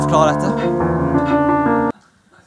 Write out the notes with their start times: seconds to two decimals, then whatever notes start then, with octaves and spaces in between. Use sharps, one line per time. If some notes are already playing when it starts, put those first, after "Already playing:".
Already playing: D2 D3
0.11 D2
0.28 D2
0.46 A#3
0.62 F3
0.80 E2
0.97 C#3
1.14 D4
1.31 D4
1.49 D4
1.66 A#3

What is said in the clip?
forklare dette.